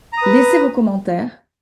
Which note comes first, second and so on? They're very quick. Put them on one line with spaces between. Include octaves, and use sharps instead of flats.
A#5 D#6 B4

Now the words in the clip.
Laissez vos commentaires,